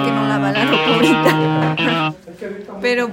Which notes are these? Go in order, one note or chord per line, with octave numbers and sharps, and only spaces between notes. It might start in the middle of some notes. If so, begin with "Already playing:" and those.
Already playing: C#3
C#3
D#3
E3
D#3
E3
E3
D#3